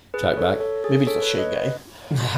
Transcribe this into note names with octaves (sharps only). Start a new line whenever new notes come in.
G#4 B4
A4 C#5
A4 C#5
G#4
A4 C#5
B4
C#5
B4 D#5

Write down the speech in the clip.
track back. Maybe he's a shite guy.